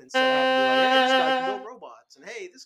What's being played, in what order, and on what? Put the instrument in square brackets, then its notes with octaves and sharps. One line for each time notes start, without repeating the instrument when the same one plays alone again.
[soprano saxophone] C4